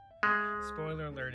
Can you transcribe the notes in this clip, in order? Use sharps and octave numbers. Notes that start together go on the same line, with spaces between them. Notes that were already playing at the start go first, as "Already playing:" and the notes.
G#3